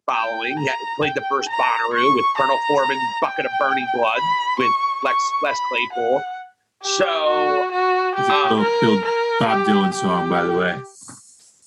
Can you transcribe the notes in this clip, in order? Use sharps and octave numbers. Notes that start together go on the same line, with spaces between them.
G5
A#5
G5
A#5
C#6
A#5
G5
B5
C#6
C#6
B5
F#5
G4
F#4
F#4
G4
A#4
A#4
G4
G4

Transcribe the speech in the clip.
following. He, had, he played the first Bonnaroo with Colonel Foreman's "Bucket of Burning Blood" with Lex Les Claypool. So it's a Um, Bill, Bill Bob Dylan song, by the way. Of